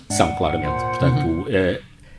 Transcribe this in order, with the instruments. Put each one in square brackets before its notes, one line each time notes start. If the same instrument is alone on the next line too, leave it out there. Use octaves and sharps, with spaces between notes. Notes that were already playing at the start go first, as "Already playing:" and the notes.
[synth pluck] G#2 [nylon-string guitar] D4 [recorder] F#5
[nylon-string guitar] A#2 [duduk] C5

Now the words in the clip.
São, claramente. Portanto, uhum. uh,